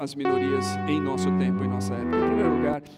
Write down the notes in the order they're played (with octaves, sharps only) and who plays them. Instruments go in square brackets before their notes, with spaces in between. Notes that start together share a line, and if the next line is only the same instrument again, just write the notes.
[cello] G2 [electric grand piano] F#4
[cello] F#2
G2
E2
[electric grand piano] A4
G4
F#4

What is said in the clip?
as minorias em nosso tempo, em nossa época. Em primeiro lugar,